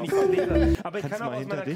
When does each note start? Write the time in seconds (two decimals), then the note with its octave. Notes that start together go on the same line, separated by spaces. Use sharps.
0.12 G4
0.25 F#4
0.37 F4
0.50 C#2 E4